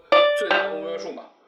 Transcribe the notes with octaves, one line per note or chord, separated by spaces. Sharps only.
D5
G3